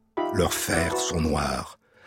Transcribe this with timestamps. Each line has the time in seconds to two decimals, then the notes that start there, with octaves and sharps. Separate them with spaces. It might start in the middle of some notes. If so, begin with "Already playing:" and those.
0.17 D#4 F4 G4 E5 B5
0.73 E4 C5 D5 F#5 E6
0.91 F#4 B4 A5